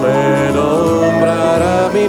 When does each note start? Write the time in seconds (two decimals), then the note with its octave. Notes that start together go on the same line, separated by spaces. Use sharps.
0.15 A5
0.28 D#4
0.58 D6
1.02 E5
1.20 C5
1.44 F4
1.79 C#5